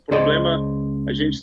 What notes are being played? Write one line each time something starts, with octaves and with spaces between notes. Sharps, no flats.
C#2 G#4 C5 D5 D#5